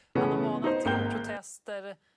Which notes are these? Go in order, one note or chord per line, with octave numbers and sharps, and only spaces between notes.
C#3 E3 A3 B3 C#4
D#4 C5
G#1 A#3 G5 G6 G7